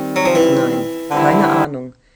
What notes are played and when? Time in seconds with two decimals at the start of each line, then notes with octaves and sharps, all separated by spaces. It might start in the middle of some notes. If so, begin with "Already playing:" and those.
Already playing: D#3 G3 C4
0.16 F#3
0.26 F3
0.35 E3
1.11 D3 G3 C4 E4